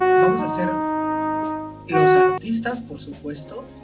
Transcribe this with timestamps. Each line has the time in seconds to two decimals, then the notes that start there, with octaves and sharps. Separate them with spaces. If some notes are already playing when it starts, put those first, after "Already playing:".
Already playing: F#4
0.40 D#4
1.93 F#4